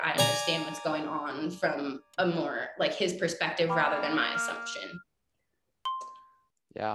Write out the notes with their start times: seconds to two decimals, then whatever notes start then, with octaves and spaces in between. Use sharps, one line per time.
0.18 D5 G#5 A#5
3.69 A#3 G5 B5 D6
4.35 F6
5.85 C6